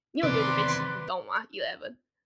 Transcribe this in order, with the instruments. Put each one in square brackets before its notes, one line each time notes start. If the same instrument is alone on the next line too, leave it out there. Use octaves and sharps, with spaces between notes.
[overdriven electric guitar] E2 D5 [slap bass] C3 D#3 F3 [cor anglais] B4 [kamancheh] C6 D6